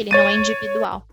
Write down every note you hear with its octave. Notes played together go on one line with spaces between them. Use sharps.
C#5 A6 D#7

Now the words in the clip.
ele não é individual.